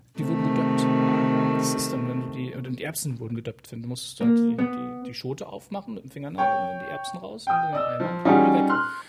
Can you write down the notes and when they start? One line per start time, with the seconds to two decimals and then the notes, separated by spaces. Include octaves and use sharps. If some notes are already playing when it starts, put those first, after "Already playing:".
0.20 C3 D#3 A3
4.21 A#3
4.59 B3
6.38 C#5 G5
7.47 G5 D#6
7.73 D5 D#5 E6
8.00 F3
8.25 G3 C#4 D#4 F4 F#4 G#4
8.70 C6 F6 F#6